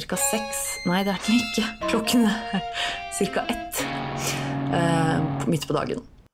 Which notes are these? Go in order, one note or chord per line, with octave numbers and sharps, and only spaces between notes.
C#5 G#5
C7
F5 E6
F#2 E4 D#5 C6
A#4 F5
G4
C4
E4 F5
D#2 C#3